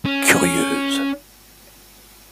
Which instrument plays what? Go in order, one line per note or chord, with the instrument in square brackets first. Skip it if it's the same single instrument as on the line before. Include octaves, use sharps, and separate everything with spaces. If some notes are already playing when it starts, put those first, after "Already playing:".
[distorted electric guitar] C#4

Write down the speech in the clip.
curieuse.